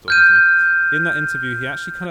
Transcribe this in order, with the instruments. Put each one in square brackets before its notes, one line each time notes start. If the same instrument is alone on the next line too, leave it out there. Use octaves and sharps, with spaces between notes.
[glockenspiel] F6 G6 D#7